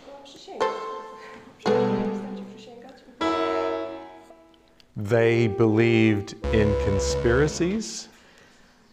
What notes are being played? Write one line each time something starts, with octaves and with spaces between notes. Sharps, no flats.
A4 C5
B2 G3 G#3 B3 G#4 A4
F#2 E4
G4
C#2 B4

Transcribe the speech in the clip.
było przysięgać, Przestań, przestańcie przysięgać. Mhm. They believed in conspiracies